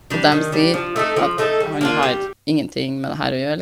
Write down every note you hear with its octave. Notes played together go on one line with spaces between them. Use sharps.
G3 D4
D#3
G3 D4
F3
A3 D#4 A4
F3
A3 D#4 A4
G3
A#3 D4 F4
G3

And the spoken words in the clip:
Og de sier han har ingenting med det her å gjøre.